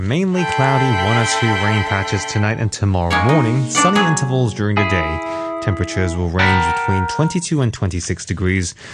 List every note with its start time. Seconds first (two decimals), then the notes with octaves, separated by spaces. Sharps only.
0.34 D4 A4 E5 G5 B5 C6
3.10 G#3 A#3 C#5
3.29 D#4
3.75 D4 D5 F#5
3.95 F#3 G#4
4.77 E4 G#4
6.39 A#4 F#5 G5 A5 B5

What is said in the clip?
Mainly cloudy, one or two rain patches tonight and tomorrow morning. Sunny intervals during the day. Temperatures will range between 22 and 26 degrees,